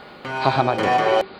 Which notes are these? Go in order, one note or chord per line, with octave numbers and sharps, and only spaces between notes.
C3
A2
B2
A2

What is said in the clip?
母マリア。